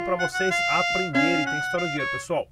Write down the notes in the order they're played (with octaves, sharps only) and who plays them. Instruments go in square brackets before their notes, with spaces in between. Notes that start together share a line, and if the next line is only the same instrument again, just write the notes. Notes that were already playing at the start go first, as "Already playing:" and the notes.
Already playing: [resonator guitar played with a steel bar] F4
[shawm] F#5
F#5
F5
[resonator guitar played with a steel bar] C#4 [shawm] F5
[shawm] F#5
F5
C#5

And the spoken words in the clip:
para vocês aprenderem. Tem história de dinheiro. Pessoal,